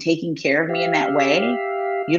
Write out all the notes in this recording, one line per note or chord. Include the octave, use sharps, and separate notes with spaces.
G4 E5 F5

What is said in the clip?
taking care of me in that way, you